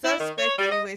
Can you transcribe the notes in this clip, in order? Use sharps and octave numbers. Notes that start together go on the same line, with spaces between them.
E4
D#3
C#5
G3
D#5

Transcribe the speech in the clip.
suspect anyway.